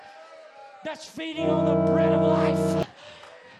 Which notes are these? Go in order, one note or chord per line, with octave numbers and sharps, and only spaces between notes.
F#2 D#3 E4